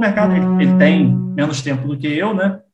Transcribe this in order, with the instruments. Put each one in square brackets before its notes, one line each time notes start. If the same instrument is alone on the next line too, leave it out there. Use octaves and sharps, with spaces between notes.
[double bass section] F#3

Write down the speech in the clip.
mercado. Ele, ele tem menos tempo do que eu, né?